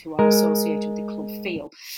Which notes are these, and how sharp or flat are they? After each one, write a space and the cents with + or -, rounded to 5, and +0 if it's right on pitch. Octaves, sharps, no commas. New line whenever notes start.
G#3 +0 A#4 +0